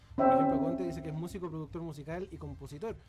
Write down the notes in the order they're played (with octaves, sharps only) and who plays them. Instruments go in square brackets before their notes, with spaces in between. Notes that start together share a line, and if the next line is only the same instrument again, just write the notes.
[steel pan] C4 C#4 E5 G5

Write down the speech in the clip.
Por ejemplo, Conte dice que es músico, productor musical y compositor.